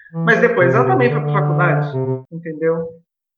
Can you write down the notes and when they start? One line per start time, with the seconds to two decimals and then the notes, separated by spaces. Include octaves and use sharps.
0.12 E3
0.31 F3
0.60 C3
0.73 C3
0.85 C3
0.97 C3
1.09 D3
1.21 D3
1.93 C3
2.05 C3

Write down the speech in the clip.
mas depois ela também foi para faculdade, entendeu?